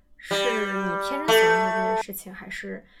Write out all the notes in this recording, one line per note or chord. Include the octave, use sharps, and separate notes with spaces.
G3
A3